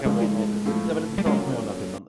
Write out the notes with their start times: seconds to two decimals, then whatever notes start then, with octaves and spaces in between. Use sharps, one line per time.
0.05 A2 F3 G#3 A3
0.66 A2 F3 A3
1.18 G3
1.26 D3 F#3 G#3 A#3 C#4 F4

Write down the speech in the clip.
kan men vara skit, jag vill inte prata mer om den här filmen.